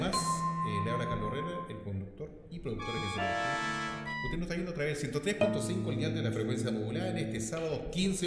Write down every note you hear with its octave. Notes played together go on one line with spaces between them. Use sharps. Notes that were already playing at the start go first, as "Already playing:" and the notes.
E3 C6
G#5 C#6 D6
A3 A#3 E4 D5 F5 A5
D2
B5
A2 D#5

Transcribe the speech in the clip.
más. Eh, le habla Carlos Herrera, el conductor y productor de Luego Extinto. Usted nos está viendo a través del 103.5 el día de la frecuencia modular este sábado 15